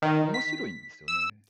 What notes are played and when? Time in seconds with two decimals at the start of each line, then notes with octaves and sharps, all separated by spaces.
0.02 D#3
0.34 B6
1.08 E6